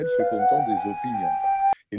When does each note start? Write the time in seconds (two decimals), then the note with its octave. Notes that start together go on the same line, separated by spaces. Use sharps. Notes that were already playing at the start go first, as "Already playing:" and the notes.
0.01 B4
0.20 F5
0.39 F#5
0.58 G5
0.77 G#5
1.14 G5